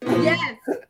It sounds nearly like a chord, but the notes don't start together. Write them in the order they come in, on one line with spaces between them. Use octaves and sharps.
B3 A#2 F3